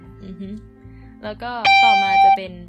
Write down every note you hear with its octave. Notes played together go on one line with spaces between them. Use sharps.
G5